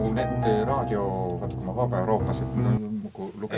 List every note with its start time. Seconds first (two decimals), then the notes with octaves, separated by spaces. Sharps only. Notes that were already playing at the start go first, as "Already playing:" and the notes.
Already playing: C2
0.17 D#5 G5
0.30 B2
0.43 F5 G#5
0.68 C2 F5 G#5
1.05 B2
1.43 C2
1.81 B2
2.20 C2
2.58 B2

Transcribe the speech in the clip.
need raadio, vaata kui ma Vaba Euroopas, et no nagu lugesin.